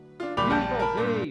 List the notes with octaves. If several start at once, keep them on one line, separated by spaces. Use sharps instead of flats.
D4 F4
D1 A#2 G3 B5 D6 F7
A#1 G3 A5 G6
A#4 A5 B5
G2 A#2